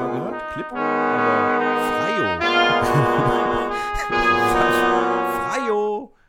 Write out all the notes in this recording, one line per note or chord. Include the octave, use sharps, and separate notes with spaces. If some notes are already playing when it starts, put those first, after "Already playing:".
Already playing: A#2 G#3 B3
D#4
D#3 G#3 B3 C#4
C#4
D#4
A#2 G#3 B3 F4
F#4
F#4
G#4
A#2 F#3 B3 G#4
D#4
C#4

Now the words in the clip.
mal gehört, Clip, aber Freio. Freio,